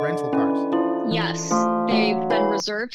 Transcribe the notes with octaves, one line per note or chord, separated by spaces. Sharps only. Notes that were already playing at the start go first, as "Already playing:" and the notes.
Already playing: D3 D#5
E3 C#4
F3 E4
E3
F3 A3
F#3 A3
E3 C#5